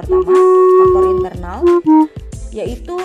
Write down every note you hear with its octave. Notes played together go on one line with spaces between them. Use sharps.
F#4
F#4
F4
D#4